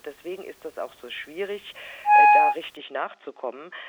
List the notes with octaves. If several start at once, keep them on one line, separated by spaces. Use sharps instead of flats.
G#5